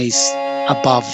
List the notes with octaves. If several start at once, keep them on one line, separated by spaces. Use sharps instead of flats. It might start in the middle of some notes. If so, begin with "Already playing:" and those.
C#4 F5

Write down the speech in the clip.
is above